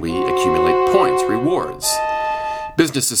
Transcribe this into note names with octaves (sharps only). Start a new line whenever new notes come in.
F#4 C5
D#5 A5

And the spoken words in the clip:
we accumulate points, rewards. Businesses